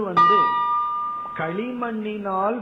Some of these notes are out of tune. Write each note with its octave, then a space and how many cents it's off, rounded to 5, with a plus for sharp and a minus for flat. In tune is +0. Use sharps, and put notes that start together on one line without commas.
B5 -45 D6 +40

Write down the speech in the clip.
வந்து களிமண்ணினால்